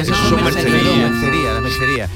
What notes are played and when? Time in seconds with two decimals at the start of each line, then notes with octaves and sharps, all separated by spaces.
0.08 D6 A6 D7
0.18 A2
0.23 A#2
0.37 C3
0.51 C3
0.65 A#2 D6 A6 D7
0.94 A#2
1.22 C3 D6 A6 D7
1.79 D6 A6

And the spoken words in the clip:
esos son Mercerías. mercerías. Perdón, mercerías, las mercerías.